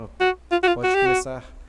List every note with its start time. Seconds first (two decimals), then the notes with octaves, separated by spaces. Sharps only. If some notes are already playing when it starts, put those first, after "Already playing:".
0.20 F#4
0.52 F4
0.63 F#4
0.68 F4
0.84 F#4
0.95 G4
1.06 F#4